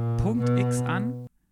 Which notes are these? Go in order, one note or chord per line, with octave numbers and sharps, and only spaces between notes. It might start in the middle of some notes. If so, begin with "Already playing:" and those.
Already playing: A#2
B2